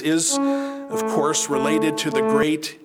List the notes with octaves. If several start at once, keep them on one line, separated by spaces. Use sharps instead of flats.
C#4
A3
A3
A3